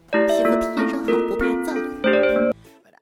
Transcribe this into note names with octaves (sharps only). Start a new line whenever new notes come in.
A3 E4 G4 D5
E5
A#3 F4 A4
A3 C4 E4 A4
A#3 F4 A4 A#4
C4 F4 A4
D4 A4
A3 D4 G4 C5
D5
C5
A#3